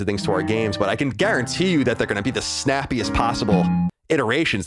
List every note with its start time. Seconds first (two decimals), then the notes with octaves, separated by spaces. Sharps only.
0.14 G2 D#3 E3
0.55 D5
1.20 E2 C3
2.33 D#2
3.00 G#2 C#4 A#4
3.51 F2 F3 G#5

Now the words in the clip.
of things to our games? But I can guarantee you that they're going to be the snappiest possible iterations.